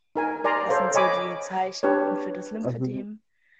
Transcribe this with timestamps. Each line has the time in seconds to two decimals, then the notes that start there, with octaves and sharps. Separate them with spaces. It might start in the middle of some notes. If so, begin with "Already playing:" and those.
0.16 D#4 A#4 G#5
0.44 A#4 D5 G#5 A#5 C6
0.69 A4 C5 C#5 F5
0.94 C#5 D#5 G#5 B5 D6
1.83 D4 G4 B4 C#5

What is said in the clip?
das sind so die Zeichen. Und für das Also Lymphedem